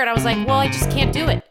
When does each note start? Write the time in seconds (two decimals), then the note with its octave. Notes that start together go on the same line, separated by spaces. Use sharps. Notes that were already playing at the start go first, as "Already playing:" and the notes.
0.16 C3
0.32 G#3
0.48 G#2
0.65 C3
0.81 F#1
1.01 D#1
1.15 B2
1.27 A#1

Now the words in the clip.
And I was like, well, I just can't do it.